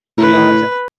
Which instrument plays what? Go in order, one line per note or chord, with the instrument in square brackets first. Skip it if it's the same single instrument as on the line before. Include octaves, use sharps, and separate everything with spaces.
[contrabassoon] A2 [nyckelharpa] B4